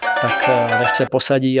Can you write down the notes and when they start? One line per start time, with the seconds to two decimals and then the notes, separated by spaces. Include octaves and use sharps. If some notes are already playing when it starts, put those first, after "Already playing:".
0.02 A#3 C#5 F#5
0.16 D5
0.28 C#3 G3 G5
0.41 B3 C4 D4
0.69 B4 F#5
0.84 E5 G#5 A5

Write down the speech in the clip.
tak nechce posadí